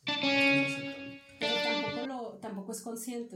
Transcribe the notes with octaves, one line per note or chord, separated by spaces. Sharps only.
D4
C#4
D4